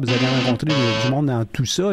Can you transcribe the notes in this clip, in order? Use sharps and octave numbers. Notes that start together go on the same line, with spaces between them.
B3 C4
A4 C#5